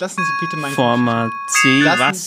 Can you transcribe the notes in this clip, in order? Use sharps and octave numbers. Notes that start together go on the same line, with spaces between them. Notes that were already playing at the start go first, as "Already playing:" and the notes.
C#6 G#6 D#7
D#6 G#6 C7 C#7 E7 F7
F#6 A6